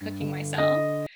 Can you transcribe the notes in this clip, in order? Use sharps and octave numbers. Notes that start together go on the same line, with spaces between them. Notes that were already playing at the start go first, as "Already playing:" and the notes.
Already playing: G2
G1
D3 D#5